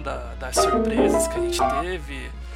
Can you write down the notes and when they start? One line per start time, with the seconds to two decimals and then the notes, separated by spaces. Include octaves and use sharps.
0.56 F#4 G4 D#5 F5 D#6
0.73 A3 A#3
0.97 A3 C4 D4 F4 G4 G#4
1.14 E5 B5
1.36 F4
1.59 E5 F5 G5 C#6 D6